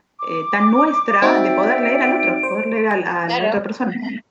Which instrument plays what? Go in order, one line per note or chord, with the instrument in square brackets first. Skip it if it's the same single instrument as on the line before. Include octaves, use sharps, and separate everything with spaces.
[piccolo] D6
[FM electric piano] C4 D#4 F#4 [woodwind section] D5 E5 G5 [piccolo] D7
[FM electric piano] C5